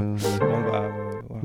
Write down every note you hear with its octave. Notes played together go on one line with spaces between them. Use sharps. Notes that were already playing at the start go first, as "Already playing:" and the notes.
G4 A#4
G1 G2 D3 A4 C5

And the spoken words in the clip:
la- Bon bah euh, voilà.